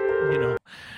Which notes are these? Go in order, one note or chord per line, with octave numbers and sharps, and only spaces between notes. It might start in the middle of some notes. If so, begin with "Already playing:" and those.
Already playing: G4 A4 C5
A#4
A#4